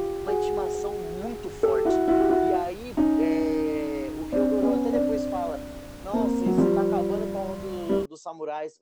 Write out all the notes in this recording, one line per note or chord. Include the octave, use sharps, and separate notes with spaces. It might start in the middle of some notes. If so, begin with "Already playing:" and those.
Already playing: F4 G4
F#4 G#4
G4 A4
E4 F#4
E4 F#4
G4
E4 F#4
C#4 D#4
C4 D4
B3 C#4
C4 D4
A#3 C4
F#3
F3 G3
G3